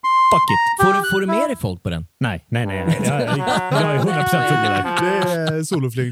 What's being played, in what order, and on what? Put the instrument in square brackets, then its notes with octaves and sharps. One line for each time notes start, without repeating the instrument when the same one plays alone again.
[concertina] C6
A#5
G4
F#6
E4
[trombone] G2
F#3
G#3
F#4
F3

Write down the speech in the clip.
fuck it. Får, du, får du med dig folk på den? Nej, nej, nej. Jag, jag, jag är 100% solo där. Det är soloflyg.